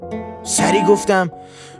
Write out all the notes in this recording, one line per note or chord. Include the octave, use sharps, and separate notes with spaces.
A3
G#3 C#4 D#4 F5 A5